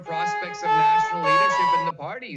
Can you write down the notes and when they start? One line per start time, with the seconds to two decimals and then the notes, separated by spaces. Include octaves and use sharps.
0.09 G#4
0.66 A4
1.24 C#5
1.53 B5